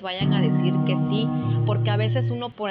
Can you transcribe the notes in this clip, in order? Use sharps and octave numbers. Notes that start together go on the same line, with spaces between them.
D3 D#3 F#3 B3
A#2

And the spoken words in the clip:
vayan a decir que sí, porque a veces uno por